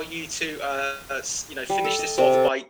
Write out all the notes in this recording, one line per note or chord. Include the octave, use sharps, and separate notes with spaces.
G3
A4
D#5
C3
A4